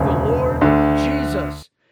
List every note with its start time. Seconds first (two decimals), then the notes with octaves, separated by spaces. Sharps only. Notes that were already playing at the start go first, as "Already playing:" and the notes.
Already playing: E1 D2 C#3
0.61 D2 D3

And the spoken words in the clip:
the Lord Jesus